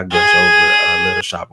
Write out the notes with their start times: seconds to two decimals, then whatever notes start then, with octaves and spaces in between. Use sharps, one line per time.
0.11 G#4